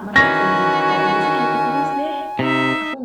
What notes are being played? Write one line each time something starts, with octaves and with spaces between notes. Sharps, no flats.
D#3 E3 C#4 F#4 G#5 A#6
C3 D#4 E5